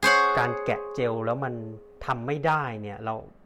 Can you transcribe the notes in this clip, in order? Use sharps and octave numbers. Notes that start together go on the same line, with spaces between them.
G#4 C5 C#5 F#5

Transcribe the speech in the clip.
การแกะเจลแล้วมันทำไม่ได้เนี่ยเรา